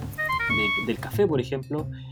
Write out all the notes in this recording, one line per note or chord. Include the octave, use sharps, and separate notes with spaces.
D#5
C6
A#4
C#6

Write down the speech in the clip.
del café, por ejemplo,